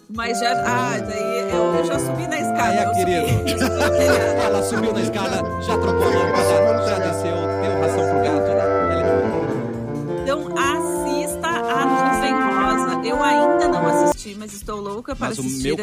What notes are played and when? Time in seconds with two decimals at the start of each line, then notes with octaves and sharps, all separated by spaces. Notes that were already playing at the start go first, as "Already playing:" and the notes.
0.23 G3 F5
0.87 G3 E5
1.51 F3
1.73 E3
1.94 C3
2.16 F5
2.38 A2
2.59 A2
2.80 G2
3.13 F2
3.45 E5
3.76 D5
3.98 F2
4.08 G2 D5
4.41 G2 E5
4.73 A2
4.95 A#2
5.15 A2
5.32 G2
5.37 F2 C5
5.69 F2 A#4
6.01 G2 C5
6.33 G2 D5
6.65 G2 E5
7.94 F5
8.27 D5
8.58 G2 E5
8.80 F2
9.01 G2
9.23 A2
9.32 E3
9.40 D3
9.47 C3
9.55 A#2
9.86 D3
10.08 F3
10.29 F3
10.51 E4
10.84 D4
11.47 A#3
11.75 E3
11.79 F3 C4
12.11 A3
12.45 G3
12.65 F3
12.87 E3
13.08 D4
13.40 F4
13.73 F3 D4
13.81 E3
13.92 F3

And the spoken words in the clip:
Mas já. Ah, daí eu, eu já subi na escada. Ah, é, eu querido. subi, eu subi no telhado. Ela subiu na escada, já trocou a lâmpada, já telhado. desceu, deu ração Eu pro gato. Ela é demais. Então assista a Nuvem Rosa. Eu ainda não assisti, mas estou louca para Mas assistir.